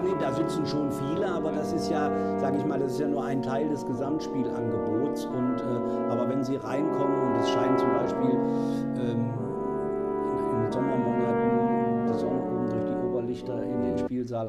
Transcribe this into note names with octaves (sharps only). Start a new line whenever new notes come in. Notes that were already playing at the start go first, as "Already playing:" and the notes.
Already playing: D2 C#3 F#3 C#4 E4
G2 E3 G3 A#3
B2 F#3 A#3
E2 B2 A#3 D4
B2 A#3 C#4 E4
C#2 B2 G3 C#4 E4
C#3 E3 A#3 E4
D2 D3 G3 B3 E4
C#2 B2 A#3
D2 D3 F#3
B2 G3 B3 D4